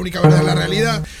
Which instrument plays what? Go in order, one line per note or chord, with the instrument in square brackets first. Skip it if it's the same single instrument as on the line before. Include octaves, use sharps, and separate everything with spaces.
[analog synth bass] D#3